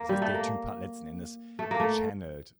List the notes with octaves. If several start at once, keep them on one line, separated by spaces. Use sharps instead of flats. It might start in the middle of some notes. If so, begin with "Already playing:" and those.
Already playing: A#3
G3
A3
A#3
A3
A#3
A3